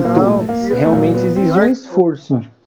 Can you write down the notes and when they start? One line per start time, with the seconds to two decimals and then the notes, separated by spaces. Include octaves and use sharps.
0.04 A#2 F#3 A#3
0.26 A3
0.49 A#3
0.71 B3
0.86 A3
0.93 A#2 F#3 A#3
1.15 B3
1.36 C4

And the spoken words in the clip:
Não, todas. pior- Realmente pior um que- esforço.